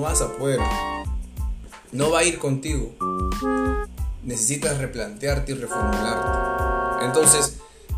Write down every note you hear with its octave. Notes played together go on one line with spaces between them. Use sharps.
F4 A4
D3 G4 A#5 C#6 D6
F#2 D6
C4 G#4
C3 A#3 F#4 C#5 F6 G6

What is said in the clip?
vas a poder. No va a ir contigo necesitas replantearte y reformularte. Entonces,